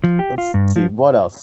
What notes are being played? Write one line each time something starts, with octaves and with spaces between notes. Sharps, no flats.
F3
G4
F4
G2
F3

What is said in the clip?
let's see what else.